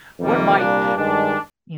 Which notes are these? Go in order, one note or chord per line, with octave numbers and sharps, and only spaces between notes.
F2 C3 D#3 G3 A#3
C2 A#2 G3 A#3 D4
G2 D#3 G#3 D4